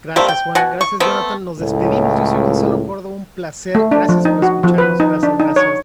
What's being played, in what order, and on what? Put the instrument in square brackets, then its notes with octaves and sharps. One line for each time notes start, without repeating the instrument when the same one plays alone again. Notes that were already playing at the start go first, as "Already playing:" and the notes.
[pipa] G3 A3 A#3 C4
G5
B2 F#5 G#5
C#6
A3 B3 C4
[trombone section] C#2 A2
[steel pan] A3
D4
F3
D#4
F#4
F3
B4
D#4
D4
D#4
C#5